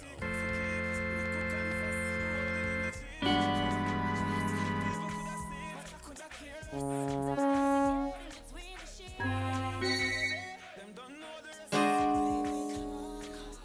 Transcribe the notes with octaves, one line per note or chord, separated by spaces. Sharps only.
F2 A3 C5
G2 E3 G#3 B3 D4 F#4 B5
C#3
C#4
G2 C4 G#6
F#4 A#6 B6 C#7
G#3 D4 F#4 C5 D5 D#5